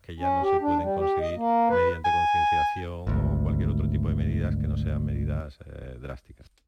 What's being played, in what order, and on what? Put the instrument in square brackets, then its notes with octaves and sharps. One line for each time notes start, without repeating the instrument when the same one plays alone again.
[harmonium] C#4
G4
D4
G3
G4
D#5
A#3
B4
[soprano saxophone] G#5
[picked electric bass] G#1 D2